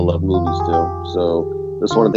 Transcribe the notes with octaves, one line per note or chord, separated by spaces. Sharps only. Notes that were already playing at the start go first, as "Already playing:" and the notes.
Already playing: F2 D#3
F4
G4
G#4
G4
D3 F4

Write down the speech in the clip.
loved movies too, so this is one of the